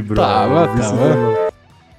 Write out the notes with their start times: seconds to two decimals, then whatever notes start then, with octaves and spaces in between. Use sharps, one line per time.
0.17 C5
0.23 G4 B4
0.96 A4 C5
1.33 D#5